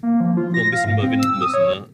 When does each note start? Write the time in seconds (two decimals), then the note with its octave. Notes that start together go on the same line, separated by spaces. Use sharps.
0.03 A#3
0.20 F3
0.37 F4
0.54 A#6
0.72 F5
0.85 G#2
1.03 C4
1.19 E6
1.41 D#6
1.54 C#5